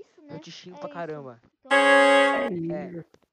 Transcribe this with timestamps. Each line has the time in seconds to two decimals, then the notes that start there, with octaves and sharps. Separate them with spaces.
1.70 C#4 G#4 C5 C#5